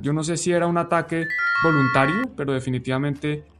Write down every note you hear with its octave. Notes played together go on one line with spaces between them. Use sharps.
A6
B6
F6
A#6
C#6